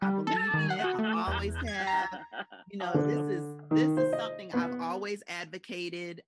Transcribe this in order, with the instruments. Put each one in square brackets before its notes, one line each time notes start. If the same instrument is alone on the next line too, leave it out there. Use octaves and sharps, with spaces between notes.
[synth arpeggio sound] G3
A4
D#3
F#5
F#4
A3
E2
G#6
A#5
[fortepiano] D3
D#3
C5
D#5
B3